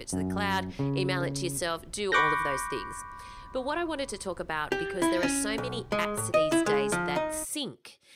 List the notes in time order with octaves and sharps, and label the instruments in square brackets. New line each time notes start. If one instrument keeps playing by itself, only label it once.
[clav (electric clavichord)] F#2
C#3
[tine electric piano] B5 C#6 D6 F#6 G6 A#6
[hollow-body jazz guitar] G4
E4
C#4
B1
G#3
A2
D#5
E4
G#3
F3
D#4